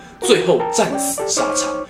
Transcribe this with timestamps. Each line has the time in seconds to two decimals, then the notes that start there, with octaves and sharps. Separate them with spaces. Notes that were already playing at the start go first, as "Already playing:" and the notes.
0.22 F4 F#4 A#4
0.60 A#4 G5 A5 A#5
0.91 C#4 D5 G5
1.18 G4 A4 D5
1.37 D#4 C5 C#5 C#6 D6 F6